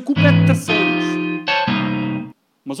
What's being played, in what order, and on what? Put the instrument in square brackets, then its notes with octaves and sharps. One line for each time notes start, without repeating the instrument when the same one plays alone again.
[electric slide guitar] G#2 E3 B3 C#4
F3 D#4 F4 G4
C5 C#5 F#5 A5
C3 G3 A#3 D#4